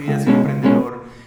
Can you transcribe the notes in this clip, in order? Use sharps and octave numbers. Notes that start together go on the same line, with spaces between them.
C#2
B2 G#3 C#4
C#2
B2 G#3 C#4